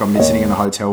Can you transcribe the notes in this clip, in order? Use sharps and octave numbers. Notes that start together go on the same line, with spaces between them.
D#5
D#2 C#5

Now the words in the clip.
I'm sitting in the hotel